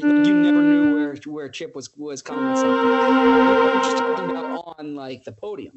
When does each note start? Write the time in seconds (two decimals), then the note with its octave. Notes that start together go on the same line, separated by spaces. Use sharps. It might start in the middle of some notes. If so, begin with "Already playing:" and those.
0.03 D4
2.32 C4 A#4